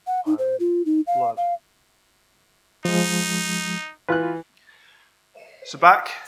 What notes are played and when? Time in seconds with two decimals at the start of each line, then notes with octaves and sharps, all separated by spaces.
0.07 F#5
0.26 D#4
0.38 C5
0.60 F4
0.86 D#4
1.07 F5
1.37 F5
2.85 F3 G#3 D#4
4.09 E3 F4 B4 F#6